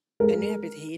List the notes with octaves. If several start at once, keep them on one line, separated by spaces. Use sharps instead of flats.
G#3 A#4